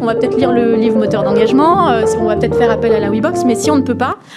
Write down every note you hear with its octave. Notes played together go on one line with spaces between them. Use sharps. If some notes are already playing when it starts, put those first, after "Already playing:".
Already playing: C3 D#3 A#3 D#4
A#4
A4
G4
A4
C3 G3 A#3 D4 F4
G4
A4
A4
C5
C3 D#3 G3 D5
D#5
C5
A#4
A4
G4
F4
F2 D#3 A3 G4
G4
A4
F4
D#2 D3 G3 G4
A#4
C5
A#4
A4
A#2 G3 C4 D#4
F4
G4
G2 F3 C4 D#4 A4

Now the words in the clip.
On va peut-être lire le livre moteur d'engagement, euh, on va peut-être faire appel à la WeBox, mais si on ne peut pas,